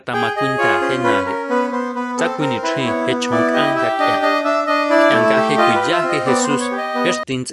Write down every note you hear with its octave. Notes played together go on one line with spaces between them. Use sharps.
G#4 G5
G#4 D#5
F4 C#5
C#4 C5
C#4 B4
C#4 A#4
B3 B4
B3 C5
B3 B4
C4 A4
C4 A#4
E4 B4
B3 C#5
B3
E4 D5
G4 D#5
G4 E5
D4 D#5
D4 D#5
D4 E5
D4 D#5
E4 D5
A3
E5
G4
F4 D#5
B4
F4
E5
C4
D#5
B3 D5
B3 C5
C#5
G4
D#5
B3